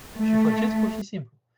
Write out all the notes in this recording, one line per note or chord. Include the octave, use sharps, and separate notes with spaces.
A3